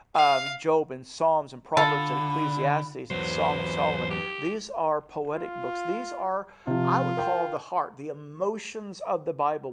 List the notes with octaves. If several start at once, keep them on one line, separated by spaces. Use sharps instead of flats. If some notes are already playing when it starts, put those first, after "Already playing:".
F5
D3 F4 A4 B5
E2 F#3 B4 C5
G4
F4
C3 F3 F4
A#4 G5 C6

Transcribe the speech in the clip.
um, Job and Psalms and Proverbs and Ecclesiastes, the Song of Solomon. These are poetic books. These are, I would call the heart, the emotions of the Bible.